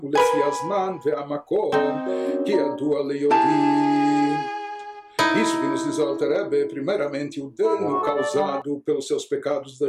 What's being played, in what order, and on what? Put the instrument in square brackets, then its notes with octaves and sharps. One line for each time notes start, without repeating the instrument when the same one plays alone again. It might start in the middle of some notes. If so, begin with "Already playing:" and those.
[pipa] A#4 B4 G#5
[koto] C4 D#4
[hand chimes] F#4 A#4 C#5
C#4 D4
D5 A#5
[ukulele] E4 G4 A5 [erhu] G#4
[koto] D#4 E4
[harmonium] E4
G#2
F#4
A4
D5
G3
C#4